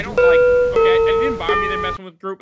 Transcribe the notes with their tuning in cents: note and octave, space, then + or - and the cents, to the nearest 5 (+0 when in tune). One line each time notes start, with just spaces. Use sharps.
B4 -5
A#4 -45
G#4 +35